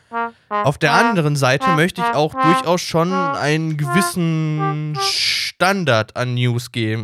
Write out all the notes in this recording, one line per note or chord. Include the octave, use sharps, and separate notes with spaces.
A#3
G#3
A#3
C4
A#3
C4
C#4
F4
G4
G4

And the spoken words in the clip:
Auf der anderen Seite möchte ich auch durchaus schon einen gewissen Standard an News geben.